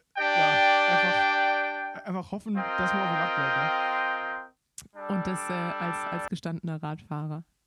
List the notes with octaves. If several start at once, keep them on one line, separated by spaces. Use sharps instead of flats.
D4 G4 D5 G5
C4 F4 A#4 D#5 G5
G3 D4 A4